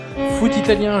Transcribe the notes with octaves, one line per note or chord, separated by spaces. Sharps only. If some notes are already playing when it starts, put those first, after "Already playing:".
C#4
C#4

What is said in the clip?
foot italien.